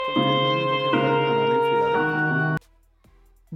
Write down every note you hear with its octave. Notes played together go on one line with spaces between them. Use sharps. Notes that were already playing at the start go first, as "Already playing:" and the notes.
Already playing: C5
C#3
C#3 A#4
D#3 F#4
D#3
C3